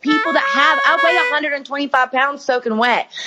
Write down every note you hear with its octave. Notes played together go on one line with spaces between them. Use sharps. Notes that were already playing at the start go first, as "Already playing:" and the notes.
A4
C#5
C#5
C#5
B4